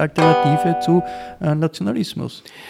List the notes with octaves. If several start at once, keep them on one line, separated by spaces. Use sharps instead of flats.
G3 B3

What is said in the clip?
Alternative zu Nationalismus.